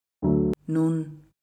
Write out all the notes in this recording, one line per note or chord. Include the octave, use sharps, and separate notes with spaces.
D2 D3 F#3 A3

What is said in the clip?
Nun,